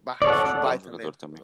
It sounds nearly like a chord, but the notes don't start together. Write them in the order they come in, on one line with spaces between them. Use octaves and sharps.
D5 C#5 A4 F#5